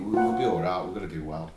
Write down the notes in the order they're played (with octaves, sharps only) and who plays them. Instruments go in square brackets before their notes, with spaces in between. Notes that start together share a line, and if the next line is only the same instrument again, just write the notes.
[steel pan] F4 F#5